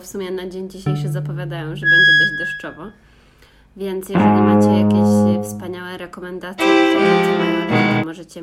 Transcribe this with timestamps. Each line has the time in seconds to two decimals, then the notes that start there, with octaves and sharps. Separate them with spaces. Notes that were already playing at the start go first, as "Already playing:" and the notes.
0.86 D3
1.85 G#6
4.15 F2 G#2
6.58 E4 G4 C5
6.97 F3 G#3 G4
7.39 E4
7.68 B2 D#3 G#3